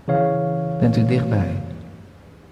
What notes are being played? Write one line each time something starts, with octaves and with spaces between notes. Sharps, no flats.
C#3 E3 C#5 F5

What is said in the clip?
bent u dichtbij.